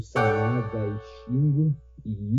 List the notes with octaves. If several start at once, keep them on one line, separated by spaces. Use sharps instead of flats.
A4 C#5 D5 F#5 G5